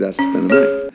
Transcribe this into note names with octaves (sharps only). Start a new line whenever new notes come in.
C#4
G#4 C#5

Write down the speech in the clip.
ask to spend the night,